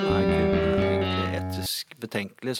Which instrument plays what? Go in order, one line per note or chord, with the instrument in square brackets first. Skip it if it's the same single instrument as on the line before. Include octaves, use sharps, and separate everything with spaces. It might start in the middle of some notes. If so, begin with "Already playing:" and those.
Already playing: [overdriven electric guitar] G3
[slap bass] F#2
E2
E2
F#2
[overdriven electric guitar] F#3